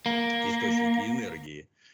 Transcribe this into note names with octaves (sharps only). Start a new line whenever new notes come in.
A#3